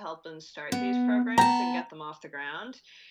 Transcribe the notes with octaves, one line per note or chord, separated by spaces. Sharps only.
B3
B3 G5 A5 A#5